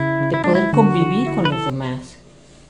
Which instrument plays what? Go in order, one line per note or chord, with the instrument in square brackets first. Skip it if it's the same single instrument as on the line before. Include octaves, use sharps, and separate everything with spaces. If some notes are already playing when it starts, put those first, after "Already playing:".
Already playing: [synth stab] C#3 [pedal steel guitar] E4
[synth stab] C#3
[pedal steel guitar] E4
[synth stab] G#3 [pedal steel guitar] D4
[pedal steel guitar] E4
[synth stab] D3 [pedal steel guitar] F#4
[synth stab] D3
E4
[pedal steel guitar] B4
A4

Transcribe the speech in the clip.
de poder convivir con los demás,